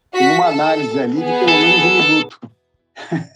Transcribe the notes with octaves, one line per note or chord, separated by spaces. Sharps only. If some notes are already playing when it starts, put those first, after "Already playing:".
F#4 B6
A4
B3 G#4
A4